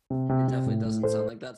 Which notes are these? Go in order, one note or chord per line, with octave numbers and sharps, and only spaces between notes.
C3
C3
C3
A2
A2
A2 A4 C5